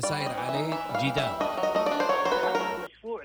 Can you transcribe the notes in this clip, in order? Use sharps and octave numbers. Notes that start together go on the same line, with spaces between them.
G3 D5
C4
D#5
E3
E5
D#4
E3 E5
G3
F5
E3
E5
G3
D4 D#5
F#3
D#5
A3 D#5
D5
D4
C5
F#3 C#5
F#3 C5
B4
F#3
A#4
A3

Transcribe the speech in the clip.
ساير عليه جدال. حق مشروع